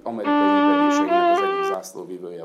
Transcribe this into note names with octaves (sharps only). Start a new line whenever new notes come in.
D4
F4
G4